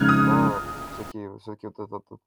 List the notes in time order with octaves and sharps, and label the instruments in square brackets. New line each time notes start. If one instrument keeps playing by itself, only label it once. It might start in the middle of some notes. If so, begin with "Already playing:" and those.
Already playing: [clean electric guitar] F2 C#3 G#3 D#4 [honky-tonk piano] F6 F#6 G#6
[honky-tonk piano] D#6